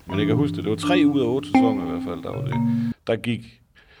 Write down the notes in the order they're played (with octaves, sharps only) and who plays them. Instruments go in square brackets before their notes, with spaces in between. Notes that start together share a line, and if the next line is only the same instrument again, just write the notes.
[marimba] G2 E3 D4
D4
[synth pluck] C4
[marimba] A#2 C#3
A#3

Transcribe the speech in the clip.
Men jeg kan huske det, det var tre ud af otte sæsoner i hvert fald, der var det. Der gik